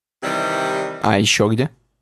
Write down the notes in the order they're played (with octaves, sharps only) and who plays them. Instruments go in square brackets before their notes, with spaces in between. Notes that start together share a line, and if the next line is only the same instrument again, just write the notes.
[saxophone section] C3 D#3 E3 G3